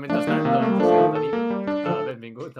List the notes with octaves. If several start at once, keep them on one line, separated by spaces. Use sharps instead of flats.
F3 A3 D4
D#3 G3 A#3
C3 A#3
A3
G3 A#3
F3 A3 D4
D#3
A4
A#3
G3
D4
D3 F3 A4